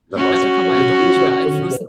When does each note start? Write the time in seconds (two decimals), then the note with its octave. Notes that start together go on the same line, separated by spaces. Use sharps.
0.16 C#4 F#4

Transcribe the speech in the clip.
Da Wetter kann man ja doch nicht beeinflussen.